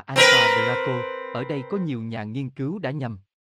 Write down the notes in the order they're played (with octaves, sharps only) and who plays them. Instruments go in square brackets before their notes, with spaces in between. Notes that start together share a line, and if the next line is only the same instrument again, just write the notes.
[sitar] C4 A#4 B4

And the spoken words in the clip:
Alpha Draco, ở đây có nhiều nhà nghiên cứu đã nhầm.